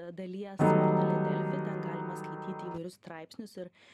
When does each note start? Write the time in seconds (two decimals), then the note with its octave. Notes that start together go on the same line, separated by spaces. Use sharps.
0.59 D#3 F#3 G3 A3 B3 D#4